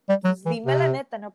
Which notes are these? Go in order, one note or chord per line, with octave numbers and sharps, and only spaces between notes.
G3
F#3
E3
C3